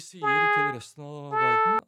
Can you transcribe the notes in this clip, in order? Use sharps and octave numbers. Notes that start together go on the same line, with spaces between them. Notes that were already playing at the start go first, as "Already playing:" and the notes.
G#4
A4